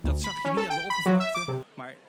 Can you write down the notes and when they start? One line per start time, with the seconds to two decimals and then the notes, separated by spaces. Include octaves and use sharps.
0.04 D2
0.24 B5
0.45 C#4
0.57 A4
0.70 G5
0.90 B5
1.06 F#3
1.20 E5
1.35 D6
1.48 C3